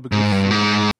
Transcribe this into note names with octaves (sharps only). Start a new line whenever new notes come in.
G#2
G2
G#2